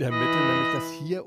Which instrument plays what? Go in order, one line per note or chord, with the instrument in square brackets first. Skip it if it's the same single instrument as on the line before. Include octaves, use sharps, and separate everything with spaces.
[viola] E3 B5 [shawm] D#5